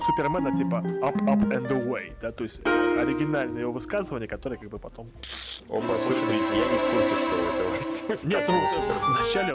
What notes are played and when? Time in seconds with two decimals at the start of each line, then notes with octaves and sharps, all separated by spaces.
0.01 A#5
0.38 C#4
0.53 F3
0.85 G4
1.15 G#3
1.44 A#4
1.65 D5
2.65 D#4 F4 A#4
5.78 C4 D4 E4 C5 C#5
8.33 D4
8.49 A#5
8.63 G4
8.79 G#3
9.03 D6
9.18 A#3
9.34 F#5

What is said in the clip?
Супермена типа up, up and away, да, то есть э, оригинальное его высказывание, которое как бы потом Опа, сюрприз. не Я не в курсе, что это Нет, ну, вначале